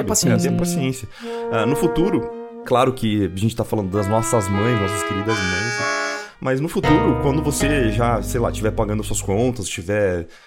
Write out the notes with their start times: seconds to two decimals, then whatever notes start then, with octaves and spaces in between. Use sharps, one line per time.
0.22 F3
1.20 A#3
3.95 E4
4.53 G#4
5.28 G#3 D6 F#6 G6
5.78 D4 F4 E5 C#6
6.83 C#2 B2 D3 A#3 B3 D#4
7.60 G1 G#3